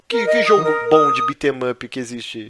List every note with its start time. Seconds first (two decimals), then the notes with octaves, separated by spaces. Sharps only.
0.12 A#4
0.27 D#5
0.46 D#6
0.64 A#4
0.92 D#6